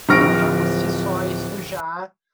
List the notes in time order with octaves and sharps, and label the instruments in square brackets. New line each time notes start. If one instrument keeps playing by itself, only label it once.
[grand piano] D1 F3 C#6 F6 A#6 D7